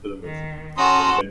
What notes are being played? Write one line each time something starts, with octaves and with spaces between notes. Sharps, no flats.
D#3
C#4 F#4 A4 A#5 C6 D#6